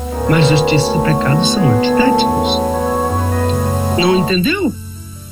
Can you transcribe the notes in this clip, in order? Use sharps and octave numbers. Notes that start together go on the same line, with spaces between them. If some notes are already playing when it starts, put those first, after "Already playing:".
Already playing: B3
F#2 C#3 E3 D#4
C#4
F#2 D#3 G#3 B3
C#3 F#3 A3
B2 F#3 A3
B2 F#3 B3 F#4
B2 G#3 B3 G#4
F#2 D#3 A3 A4
C#3 F#3 A3 A4
G#2 F#3 B3 B4
B2 F#3 B3 C#5
C#5
G#2 E3 B3 C#5
B4
A2 F#3 B3 D#5
A2 G#3 B3
G#2 F#3 A3